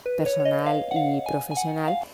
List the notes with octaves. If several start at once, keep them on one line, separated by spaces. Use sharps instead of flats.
B4
C#5
C#5
D#5
F5
F#5
F5
G#5
G#5
F#5
F5